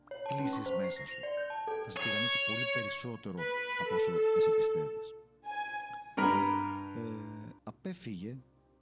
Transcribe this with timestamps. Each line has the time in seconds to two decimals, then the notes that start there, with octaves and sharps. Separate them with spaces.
0.11 C#5
0.26 A5
0.39 C#4
0.53 C#6
0.66 C5
0.84 C7
0.96 A#6
1.11 F7
1.23 D5
1.37 G6
1.50 A5
1.67 A4
1.97 C#5
3.38 B4
3.88 A4
5.47 G#5
6.17 G2 A#4 B5